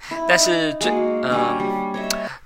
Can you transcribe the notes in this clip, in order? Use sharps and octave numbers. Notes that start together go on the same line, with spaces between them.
E4
D#4
G#3 A#3 F#4
G3 C#4 D4
G3
C#5 D#5 E5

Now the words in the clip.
但是最嗯，